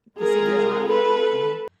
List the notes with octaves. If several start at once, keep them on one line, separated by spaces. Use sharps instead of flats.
G#3 C4 F4 G#4 A#4
A4 B4